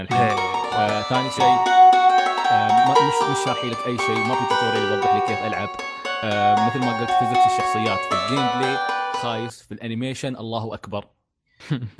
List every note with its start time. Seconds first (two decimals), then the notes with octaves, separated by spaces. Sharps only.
0.11 F#4 D6
0.30 D6
0.37 A#4 C#6
0.54 A#5
0.64 D5
0.72 F#5
0.88 D5 E5
1.14 D5 B5
1.40 F#4 A#5
1.66 F#4 F#5
1.93 F#4 F#5
2.09 G5
2.18 C#5
2.26 E5
2.38 A#5
2.44 F#4 G5
2.69 F#4 A#5
2.77 G5
2.86 A#5
2.95 A#4 B5
3.21 G4 D6
3.47 D5
3.73 D5
3.98 G4 C#6
4.16 C#6
4.25 G4
4.33 A#5
4.50 B4 G5
4.75 G4
5.02 F#4
5.28 C#5
5.53 C#5
5.79 C#5
6.05 C#5 F#5
6.31 F#4 F#5
6.57 C#5 A#5
6.82 C#5 G5
7.08 F#4
7.34 F#4
7.60 C#5
7.86 C#5
8.11 D5 E5
8.36 B4 F#5
8.63 D5 G5
8.89 B4
9.14 B4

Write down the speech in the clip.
الحين. آه ثاني شيء آه مش مش شارحي لك أي شيء، ما في tutorial يوضح لي كيف ألعب. آه مثل ما قلت physics الشخصيات في ال gameplay خايس، في ال animation الله أكبر.